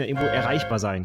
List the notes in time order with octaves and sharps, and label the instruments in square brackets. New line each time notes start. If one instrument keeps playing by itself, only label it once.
[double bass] G#1 [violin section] C5 C#5 G6 [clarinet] F5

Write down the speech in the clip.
ja irgendwo erreichbar sein.